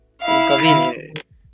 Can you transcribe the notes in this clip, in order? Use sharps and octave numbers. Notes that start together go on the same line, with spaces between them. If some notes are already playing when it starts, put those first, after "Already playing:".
E4 F5